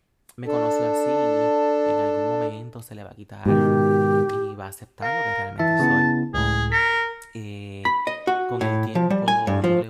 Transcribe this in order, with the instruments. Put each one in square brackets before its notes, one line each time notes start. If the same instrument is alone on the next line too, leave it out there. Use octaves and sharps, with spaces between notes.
[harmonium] D4 A4
[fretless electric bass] G#2 B2 D#3 [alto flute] G4
[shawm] A#4 [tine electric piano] F5
[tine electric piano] E3 E4 E5 [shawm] A5
[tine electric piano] C#3 B3 E4
[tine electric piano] C#2 A2 [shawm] G#4
[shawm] A#4 [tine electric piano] B6 C#7
[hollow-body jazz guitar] B5
D#5
F#4
A2
F3
G3
G#5
G2
F3